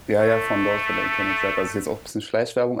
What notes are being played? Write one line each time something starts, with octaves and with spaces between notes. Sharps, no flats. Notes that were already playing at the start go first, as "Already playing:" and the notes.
A3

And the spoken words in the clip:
Ja, ja, von dort, von der Internetseite. Also ist jetzt auch ein bisschen Schleichwerbung.